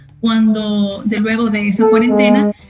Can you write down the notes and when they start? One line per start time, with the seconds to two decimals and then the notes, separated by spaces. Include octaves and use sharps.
1.80 A4
2.09 G#3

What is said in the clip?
cuando de luego de esa cuarentena,